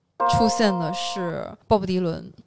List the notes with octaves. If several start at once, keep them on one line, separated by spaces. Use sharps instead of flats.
A#3 C5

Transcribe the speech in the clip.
出现的是鲍勃迪伦，